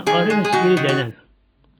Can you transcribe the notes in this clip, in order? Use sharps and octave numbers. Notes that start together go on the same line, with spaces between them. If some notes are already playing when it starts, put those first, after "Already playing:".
D#3 G#4
G#3
G#4
D#3 F#4
D#3
F#4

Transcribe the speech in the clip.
arim siri denen